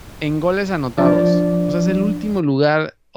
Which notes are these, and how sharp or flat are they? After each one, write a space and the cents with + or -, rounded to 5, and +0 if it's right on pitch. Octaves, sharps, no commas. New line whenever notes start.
F3 +0 D4 +0 D5 -10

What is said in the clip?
en goles anotados. O sea, es el último lugar